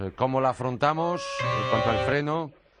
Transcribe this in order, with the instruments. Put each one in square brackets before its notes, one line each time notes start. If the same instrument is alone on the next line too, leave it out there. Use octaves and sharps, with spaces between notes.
[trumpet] C#5
[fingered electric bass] B2 [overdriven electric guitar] G4 C5 [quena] D5
[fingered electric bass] D1 G#2 C#4